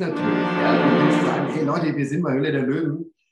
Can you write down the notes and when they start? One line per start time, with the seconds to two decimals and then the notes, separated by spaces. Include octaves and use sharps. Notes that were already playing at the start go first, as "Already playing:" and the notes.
0.12 D#3 F3 F#3 A#3 D4 A4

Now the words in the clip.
natürlich, ja, du willst sagen, hey Leute, wir sind bei Höhle der Löwen.